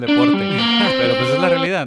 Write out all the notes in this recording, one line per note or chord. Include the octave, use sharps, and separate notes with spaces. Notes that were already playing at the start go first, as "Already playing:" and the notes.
D4
G3
A#3
C4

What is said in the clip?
deporte. Pero pues es la realidad,